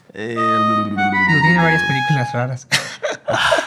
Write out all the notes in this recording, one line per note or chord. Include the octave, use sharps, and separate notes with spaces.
D#5
F#5
B5
A#5
A#5
G#5